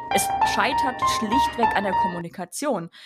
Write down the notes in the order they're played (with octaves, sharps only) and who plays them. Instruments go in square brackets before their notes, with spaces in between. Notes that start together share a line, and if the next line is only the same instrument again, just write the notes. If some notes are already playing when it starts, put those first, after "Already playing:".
Already playing: [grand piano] A#5
G5
G5
A5
A#5
C6
A#5
A5
A#5